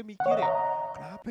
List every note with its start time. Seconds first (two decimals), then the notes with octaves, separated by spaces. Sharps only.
0.20 F#5
0.26 C#5
0.31 D#5
0.37 E5
0.43 A#5